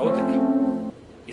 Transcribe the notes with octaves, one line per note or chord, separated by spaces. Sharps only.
F3 A3 C4 C#4